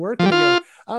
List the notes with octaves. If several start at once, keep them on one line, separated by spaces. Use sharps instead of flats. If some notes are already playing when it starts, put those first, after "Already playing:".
F3
G3
F4